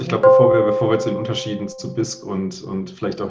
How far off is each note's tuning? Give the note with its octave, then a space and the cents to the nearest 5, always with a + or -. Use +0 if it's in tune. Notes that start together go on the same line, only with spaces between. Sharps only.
C5 +0 G5 +0 C6 +0